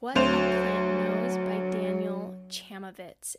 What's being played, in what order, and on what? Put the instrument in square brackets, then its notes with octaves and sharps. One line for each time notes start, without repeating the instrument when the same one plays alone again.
[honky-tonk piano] D2 C5 F7 [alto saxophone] F#3